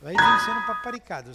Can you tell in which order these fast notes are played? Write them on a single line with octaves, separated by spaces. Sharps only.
A#5 G#6 B5 D#6